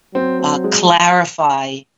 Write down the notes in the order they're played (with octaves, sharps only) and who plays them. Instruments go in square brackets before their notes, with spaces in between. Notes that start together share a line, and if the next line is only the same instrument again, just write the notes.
[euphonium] F#3 [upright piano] C4
[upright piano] C4
G#3